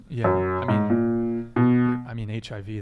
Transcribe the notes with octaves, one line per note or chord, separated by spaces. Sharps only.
F#2
G#2
A#2
B2